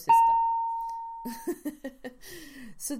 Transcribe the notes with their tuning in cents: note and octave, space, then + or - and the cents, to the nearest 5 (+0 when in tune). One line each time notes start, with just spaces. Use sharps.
A#5 -30